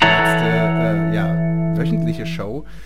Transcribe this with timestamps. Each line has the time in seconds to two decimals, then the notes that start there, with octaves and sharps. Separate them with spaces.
0.02 E3 E4 A4 C#5 F#5 A#5